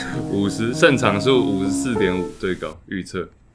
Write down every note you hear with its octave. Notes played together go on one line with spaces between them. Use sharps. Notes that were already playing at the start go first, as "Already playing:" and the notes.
Already playing: C2
D#3
A1
D#3
C#3 D#4
C#3
C#2
A4